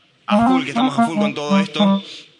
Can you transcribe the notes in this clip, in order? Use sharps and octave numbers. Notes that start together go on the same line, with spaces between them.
G#3
A#3
C4
A#3
C4
A#3
G#3
G3
G#3
G3